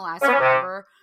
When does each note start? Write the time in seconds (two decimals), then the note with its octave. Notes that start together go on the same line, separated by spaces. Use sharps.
0.22 C#4
0.27 B3
0.33 C#4
0.38 C3